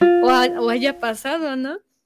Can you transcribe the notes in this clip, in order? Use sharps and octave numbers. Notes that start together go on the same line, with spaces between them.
F4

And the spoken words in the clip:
o, o haya pasado, ¿no?